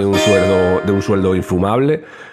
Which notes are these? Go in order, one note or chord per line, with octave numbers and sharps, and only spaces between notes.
D#4 F4 G4